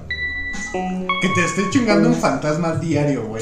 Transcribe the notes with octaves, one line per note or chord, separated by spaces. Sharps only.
B6
F#3
C#6
E3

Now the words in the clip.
güey. Que te esté chingando un fantasma diario, güey.